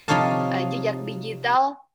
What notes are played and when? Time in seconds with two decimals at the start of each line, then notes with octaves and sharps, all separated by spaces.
0.08 C3 F3 D#4 C#5 F5 A5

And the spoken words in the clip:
uh, jejak digital